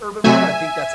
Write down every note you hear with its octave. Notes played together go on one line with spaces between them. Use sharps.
C3 F#3 A3 E5 G#5